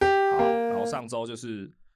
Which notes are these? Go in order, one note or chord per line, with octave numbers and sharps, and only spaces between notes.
G4
A#3